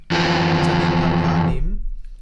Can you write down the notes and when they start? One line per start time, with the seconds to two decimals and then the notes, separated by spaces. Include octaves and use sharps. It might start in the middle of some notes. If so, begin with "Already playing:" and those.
0.11 F2 E3 F3